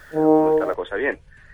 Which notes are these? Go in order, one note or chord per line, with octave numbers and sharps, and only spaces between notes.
D#3